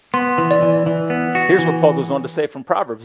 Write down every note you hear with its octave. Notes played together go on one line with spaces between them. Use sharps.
B3 C6
E3
D5
E3
E3
B3
F#4
E3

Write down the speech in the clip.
Here's what Paul goes on to say from Proverbs.